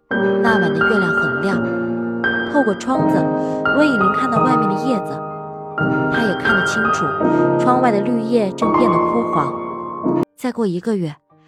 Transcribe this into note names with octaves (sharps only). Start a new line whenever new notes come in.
A#2 G3 A#3 C#4 G6
G6
F6
F6
A#2 F3 A#3 C#4
G6
D#3 G#3 C4 D#4
F6
D#6
D#3 G#3 D#4 D#6
C3 D#3 G#3 D#4 F6
G6
G6
F6
D#6
C#3 F3 A#3 D#4
F3 A#3 D#4 C#6
C6
C#6
C#6
C#3 F3 A#3 D#4